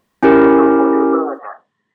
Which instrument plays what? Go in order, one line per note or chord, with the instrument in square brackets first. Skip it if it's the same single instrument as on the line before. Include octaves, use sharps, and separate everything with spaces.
[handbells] C#4 E4 G4 A#4